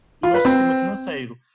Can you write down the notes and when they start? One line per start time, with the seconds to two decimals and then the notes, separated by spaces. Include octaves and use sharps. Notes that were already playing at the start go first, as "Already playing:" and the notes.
0.23 F4
0.34 B4
0.45 C4